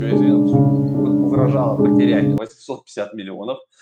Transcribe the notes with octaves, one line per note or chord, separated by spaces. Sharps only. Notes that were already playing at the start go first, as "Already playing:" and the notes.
Already playing: C#3
G#3 D4
C#3
G#3 D4
C#3
G#3 D4
C#3